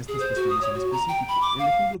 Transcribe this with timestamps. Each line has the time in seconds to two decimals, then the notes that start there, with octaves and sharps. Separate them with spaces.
0.08 G#4
0.20 C5
0.36 F#4
0.50 D#6
0.61 C#5
0.74 F#4
0.92 A#5
1.08 G5
1.28 B5
1.41 D6
1.59 F5